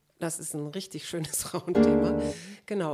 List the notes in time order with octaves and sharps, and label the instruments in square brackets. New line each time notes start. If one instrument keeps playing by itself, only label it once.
[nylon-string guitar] D#2 D3 A3 A#3 D4 G#4